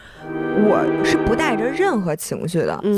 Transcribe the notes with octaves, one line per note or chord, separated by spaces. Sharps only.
D#3 B3 E4 G4 G#4 G5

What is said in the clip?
我是不带着任何情绪的，嗯。